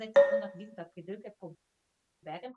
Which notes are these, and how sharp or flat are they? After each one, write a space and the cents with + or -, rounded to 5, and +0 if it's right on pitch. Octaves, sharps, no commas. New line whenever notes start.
C#5 +25